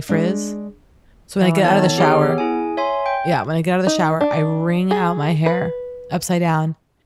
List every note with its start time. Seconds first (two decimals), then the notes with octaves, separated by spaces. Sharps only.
0.09 G#3 D4
1.64 B3 A4 C#5 A5 G#6 A6
1.97 B3 G4 G#4 C#5 F6
2.22 B3
2.38 E4 G#4 G#5
2.77 C#5 E5 G#5 C6
3.06 G5 G6
3.87 D#4
4.21 D4
4.91 G#4
5.46 B4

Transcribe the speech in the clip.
frizz. So when Oh, I get out of the know 'em well. shower, yeah, when I get out of the shower, I wring out my hair upside down.